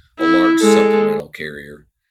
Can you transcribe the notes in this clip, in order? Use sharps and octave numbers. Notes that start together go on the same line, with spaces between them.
E4
G#3 A4